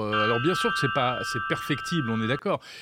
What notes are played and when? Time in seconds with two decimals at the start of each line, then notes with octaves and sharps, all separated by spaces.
0.12 D6 E6 F6 G6 F7 G7